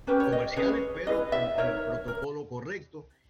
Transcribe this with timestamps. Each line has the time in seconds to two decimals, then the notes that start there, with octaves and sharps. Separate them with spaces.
0.07 C#4 G4 A#4 B4
0.20 C#5
0.32 D#5
0.57 C#4 G#4 B4 C#5
1.07 E4 G#4 B4 D#5
1.32 E5
1.58 D#4 A#4 C#5
2.08 A#4